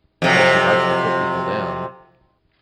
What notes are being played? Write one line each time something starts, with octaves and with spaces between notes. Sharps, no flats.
F2 C3 F#3